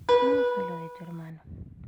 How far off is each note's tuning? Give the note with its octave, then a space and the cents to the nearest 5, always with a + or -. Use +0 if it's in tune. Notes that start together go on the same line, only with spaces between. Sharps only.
B4 -15